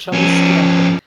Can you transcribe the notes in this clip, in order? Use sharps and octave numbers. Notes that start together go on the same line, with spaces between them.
F3 C#4